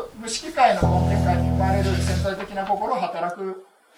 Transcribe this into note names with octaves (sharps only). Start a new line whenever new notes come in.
E2 B2